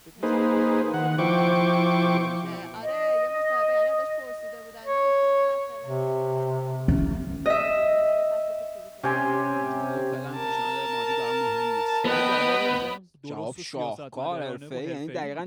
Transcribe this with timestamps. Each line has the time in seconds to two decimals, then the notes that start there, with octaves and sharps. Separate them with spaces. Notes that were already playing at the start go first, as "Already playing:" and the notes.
0.23 A#3 D#4 G#4 B4 C5
0.94 D#3 F#5
1.18 F3 E4 C5 G5 C#6 D6
2.82 D#5
4.85 C#5
5.83 C3
6.88 C#4
7.46 D#5 E5
9.03 C3 C#4 G4 G#5 C6
10.36 A#4 A5
12.05 B3 D#5 G5